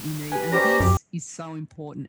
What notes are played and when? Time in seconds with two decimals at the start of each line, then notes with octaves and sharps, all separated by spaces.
0.32 G4 B4 G#5
0.52 C#4 G4 B4 C5 D5 A#5
0.80 F#2 G4